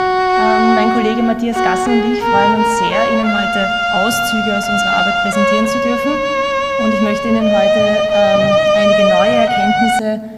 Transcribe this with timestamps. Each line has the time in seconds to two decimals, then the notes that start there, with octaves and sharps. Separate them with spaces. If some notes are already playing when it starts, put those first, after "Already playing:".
Already playing: F#4
1.54 F#4
1.89 G#4
2.23 A#4
2.58 A#4
2.92 C#5
3.27 F5
4.66 F5
5.35 C#5
5.69 C#5
7.42 D#5
8.11 D#5
9.49 F#5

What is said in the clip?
Ähm, mein Kollege Matthias Gasser und ich freuen uns sehr, Ihnen heute Auszüge aus unserer Arbeit präsentieren zu dürfen. Und ich möchte Ihnen heute ähm, einige neue Erkenntnisse